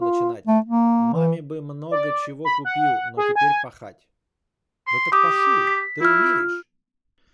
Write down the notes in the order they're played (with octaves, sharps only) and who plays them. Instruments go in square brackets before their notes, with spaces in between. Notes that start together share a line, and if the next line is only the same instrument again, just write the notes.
[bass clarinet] F4
A3
A#3
E3
[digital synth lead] D5
B5
F#5
G#4
G#5
[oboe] C6
[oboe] G4 [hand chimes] D6 D#6
[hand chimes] B6
[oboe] E4 [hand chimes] F4 F6